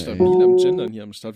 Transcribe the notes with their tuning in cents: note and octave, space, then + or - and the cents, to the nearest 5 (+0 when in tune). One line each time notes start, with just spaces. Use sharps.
F#3 -20